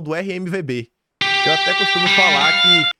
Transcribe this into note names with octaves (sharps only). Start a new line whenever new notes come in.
G4
G3
F5